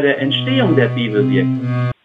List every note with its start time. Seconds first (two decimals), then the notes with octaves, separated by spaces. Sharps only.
0.19 B2
1.13 C3
1.60 B2